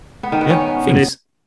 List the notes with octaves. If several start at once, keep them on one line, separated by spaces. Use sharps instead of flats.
B3
D#3
B3
C#4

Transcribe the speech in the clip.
Mm. Ja, Things